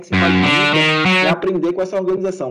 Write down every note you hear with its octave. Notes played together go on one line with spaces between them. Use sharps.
F#2
D3
D#3
F#3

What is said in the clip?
que se faz luta, né, aprender com essa organização.